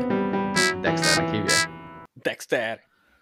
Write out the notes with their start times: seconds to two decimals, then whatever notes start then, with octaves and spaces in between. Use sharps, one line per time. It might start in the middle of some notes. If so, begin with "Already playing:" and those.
Already playing: B3 C4
0.10 G3
0.33 G3
0.56 F#3 E4
0.87 E3
1.02 D#4
1.17 E3
1.48 E4